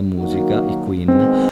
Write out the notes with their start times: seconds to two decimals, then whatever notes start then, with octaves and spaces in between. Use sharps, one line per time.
0.18 D#3 F#3 A#3 D#4 F#4
1.07 F#2 D#3 G#3 B3 C4